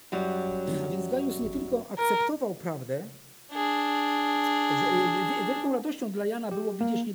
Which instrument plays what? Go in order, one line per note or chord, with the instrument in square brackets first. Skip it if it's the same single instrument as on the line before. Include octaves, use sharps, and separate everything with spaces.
[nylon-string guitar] F#2 F#3 G3
[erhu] A#4
[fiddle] D4 G#4
[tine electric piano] G4
A#3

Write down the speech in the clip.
A więc Gajus nie tylko akceptował prawdę, że y, wielką radością dla Jana było widzieć nie